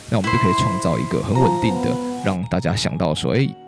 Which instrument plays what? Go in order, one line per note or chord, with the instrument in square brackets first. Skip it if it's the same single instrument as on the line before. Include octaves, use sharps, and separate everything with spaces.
[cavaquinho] E4 C5
[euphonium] F3 [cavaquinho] A#5
[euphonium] B3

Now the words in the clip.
那我们就可以创造一个很稳定的，让大家想到说，哎。